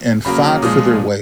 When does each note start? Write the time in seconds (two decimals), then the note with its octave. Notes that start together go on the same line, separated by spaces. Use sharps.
0.25 C#3 F#3 A#3 B5
0.63 A#2 F3 G#3 D#6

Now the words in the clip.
and fought for their way